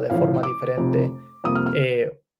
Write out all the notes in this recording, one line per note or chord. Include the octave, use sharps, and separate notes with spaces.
A1 A2 F3 F5
D6
F1 F2 C3
F2 C3 G3 A#3 D#6
F6
F6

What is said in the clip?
de forma diferente eh,